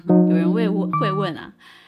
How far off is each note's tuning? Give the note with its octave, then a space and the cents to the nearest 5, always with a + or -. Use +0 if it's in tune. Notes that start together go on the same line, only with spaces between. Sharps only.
F#3 -45 D#4 -15
D#3 +0 D6 -10